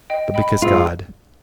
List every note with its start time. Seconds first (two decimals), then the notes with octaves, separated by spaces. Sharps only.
0.10 D#5 G5
0.34 D#5 G5 B5
0.62 F4 G#4 E6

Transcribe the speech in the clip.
but because God